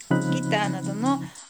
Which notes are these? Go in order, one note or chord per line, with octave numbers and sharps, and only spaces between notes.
C#3 F3 C4 D#4 B5 F#6